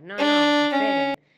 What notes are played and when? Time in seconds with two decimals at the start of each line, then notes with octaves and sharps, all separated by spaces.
0.18 D4
0.73 C#4